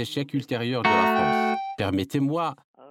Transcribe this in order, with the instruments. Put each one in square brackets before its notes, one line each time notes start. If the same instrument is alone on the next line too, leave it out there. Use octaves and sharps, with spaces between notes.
[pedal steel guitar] A3 F#4 [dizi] A#5
[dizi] G5